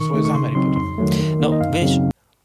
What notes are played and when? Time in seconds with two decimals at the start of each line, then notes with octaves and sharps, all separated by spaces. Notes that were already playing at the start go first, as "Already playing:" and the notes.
Already playing: D#3 C#6
0.14 A3 D#4
0.25 C#6
0.35 C#3 C6
0.55 F#3 C4 D#4 C6
0.76 F2 C6
0.98 D#3 F#3 A3
1.19 D#3
1.40 A#3 D#4
1.52 D#5
1.61 F#2 F5
1.82 C#3 F#3 C4 D#4